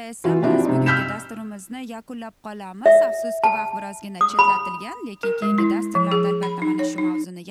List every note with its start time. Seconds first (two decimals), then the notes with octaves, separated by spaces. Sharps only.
0.24 E3 F4 F#4
0.42 F3 C4 D4 E4 F#4 G4
0.65 C3 D#4
0.86 E6 F6 G6 B6 E7
2.86 E5
3.44 A5
4.21 D#6
4.39 B5
5.23 A#4
5.42 G#3
5.58 E4
5.95 F3
6.12 G#4
6.43 B5
6.62 D#4
6.79 C#5
6.98 D#4